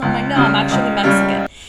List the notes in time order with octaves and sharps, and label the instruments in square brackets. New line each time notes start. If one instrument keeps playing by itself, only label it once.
[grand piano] C#2
C#3 G3
C#2
C#3 G3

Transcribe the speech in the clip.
I'm like, no, I'm actually Mexican.